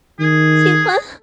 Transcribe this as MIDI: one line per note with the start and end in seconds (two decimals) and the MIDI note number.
0.20 0.84 51
0.20 1.01 68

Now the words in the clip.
喜欢！